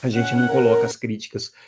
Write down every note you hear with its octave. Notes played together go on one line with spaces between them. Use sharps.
C#4 F#5
A#4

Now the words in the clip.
A gente não coloca as críticas